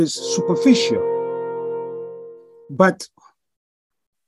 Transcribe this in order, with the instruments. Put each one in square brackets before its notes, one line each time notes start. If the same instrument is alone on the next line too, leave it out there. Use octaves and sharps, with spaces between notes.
[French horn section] C3 F3 A#4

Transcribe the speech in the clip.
is superficial. But